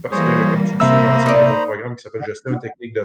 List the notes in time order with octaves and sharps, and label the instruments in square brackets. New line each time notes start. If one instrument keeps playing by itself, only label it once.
[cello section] E3 G3 A#3 [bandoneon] G#4 C5 C#5
[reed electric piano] C3 E5 E6 [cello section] A#3 [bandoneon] C5 A#5 B5
[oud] D#4 D5